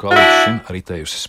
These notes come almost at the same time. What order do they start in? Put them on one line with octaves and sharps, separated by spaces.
F#4 E4 D4